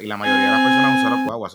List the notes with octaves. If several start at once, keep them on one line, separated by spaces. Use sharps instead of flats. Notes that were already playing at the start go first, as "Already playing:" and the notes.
C4 G#5